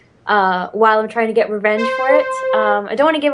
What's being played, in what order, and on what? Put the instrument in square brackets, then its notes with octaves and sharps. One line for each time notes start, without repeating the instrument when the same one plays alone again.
[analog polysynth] C5